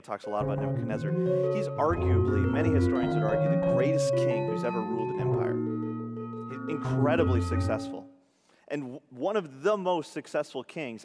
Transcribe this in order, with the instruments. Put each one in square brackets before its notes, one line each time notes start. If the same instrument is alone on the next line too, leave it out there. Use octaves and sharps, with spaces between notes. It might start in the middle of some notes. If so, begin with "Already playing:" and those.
[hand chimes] C5
[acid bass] C#3 [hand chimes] C#4
[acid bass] C#3 [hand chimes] C#4
[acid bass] A#2 [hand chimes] C5
[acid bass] D#3 [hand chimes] C5
[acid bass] F3 [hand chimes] F#4
[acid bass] C#3 [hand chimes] C#5
[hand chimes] A4
A4
[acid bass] A2 [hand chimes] A4
[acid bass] F2 [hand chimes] F#4
[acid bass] F#2
[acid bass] A#2 [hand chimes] A4
[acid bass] F#2 [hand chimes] C4
[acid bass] A#2 [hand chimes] A#4
[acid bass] A2
[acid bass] F#2 [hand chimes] C4
[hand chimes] F4
F5
[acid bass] D#3
[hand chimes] F5
[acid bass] D#3 [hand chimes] C#5
[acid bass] F3 [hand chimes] C#4
[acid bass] F3 [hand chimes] C#5
[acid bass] C3
[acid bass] C#3 [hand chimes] C#5
[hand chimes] C#5
[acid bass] C3
[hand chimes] F4
[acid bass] C#3 [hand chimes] A5
[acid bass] F3 [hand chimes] A4
[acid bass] F#3 [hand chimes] A5
[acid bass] A3 [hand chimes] F#4
[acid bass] C3
[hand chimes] A5
[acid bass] D#3
[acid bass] C3 [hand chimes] F#4
[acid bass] A#2 [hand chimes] A4
[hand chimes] D#4
A4
A4
A4
A4
A4
C4
A4
[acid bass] C3 [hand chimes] C4
[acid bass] A#2 [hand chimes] C4
[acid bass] F#2 [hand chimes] A4
[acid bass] F2 [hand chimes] A4
[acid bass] F#2 [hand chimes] C#4
[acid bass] A2